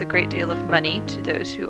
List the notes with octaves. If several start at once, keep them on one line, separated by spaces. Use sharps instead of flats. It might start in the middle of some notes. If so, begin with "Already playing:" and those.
Already playing: D#3
G#2
C#4
F4
D#3
G#2
C#4
F4
C#4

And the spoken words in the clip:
a great deal of money to those who